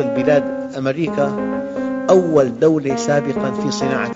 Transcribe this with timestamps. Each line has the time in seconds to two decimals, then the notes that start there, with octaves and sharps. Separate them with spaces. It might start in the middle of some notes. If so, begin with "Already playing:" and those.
Already playing: C#4
0.16 C4
1.07 G#3
1.23 G#3
1.38 C4
1.53 C#4
1.76 C4
2.90 A#3
3.36 G#3
3.58 G#3
3.81 A#3